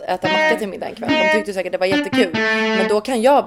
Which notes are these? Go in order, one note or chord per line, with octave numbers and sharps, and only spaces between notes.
D#4
D#4
D4
C4
A3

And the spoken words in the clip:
äta macka nej. till middag en kväll. De tyckte säkert det var jättekul. Men då kan jag